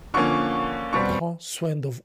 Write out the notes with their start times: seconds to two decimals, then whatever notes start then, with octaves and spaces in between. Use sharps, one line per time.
0.14 D3 F3 A#3 C#4 C#6
0.93 B2 G3 C4 C#6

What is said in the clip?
prend soin de vous.